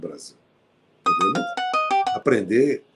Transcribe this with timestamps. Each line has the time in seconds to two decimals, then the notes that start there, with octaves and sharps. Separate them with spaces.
1.06 D#6
1.21 D#6
1.35 F5
1.57 F#5
1.73 D#5
1.91 G4
2.06 F#5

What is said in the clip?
Brasil. Podemos aprender